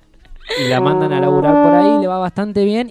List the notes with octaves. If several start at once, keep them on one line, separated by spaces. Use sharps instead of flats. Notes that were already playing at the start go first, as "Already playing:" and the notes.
F#3
F#3
D4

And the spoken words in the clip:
Y la mandan a laburar por ahí, le va bastante bien.